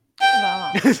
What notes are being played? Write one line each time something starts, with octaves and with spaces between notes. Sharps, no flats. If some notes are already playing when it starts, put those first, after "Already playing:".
G5